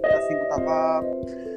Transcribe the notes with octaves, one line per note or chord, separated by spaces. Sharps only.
D#5